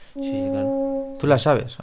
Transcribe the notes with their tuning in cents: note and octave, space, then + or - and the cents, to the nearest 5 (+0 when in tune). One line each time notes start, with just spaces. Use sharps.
C#4 -25